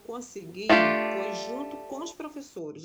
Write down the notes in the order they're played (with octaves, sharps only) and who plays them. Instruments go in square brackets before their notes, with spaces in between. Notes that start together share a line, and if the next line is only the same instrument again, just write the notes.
[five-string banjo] A3 D4 F4 G4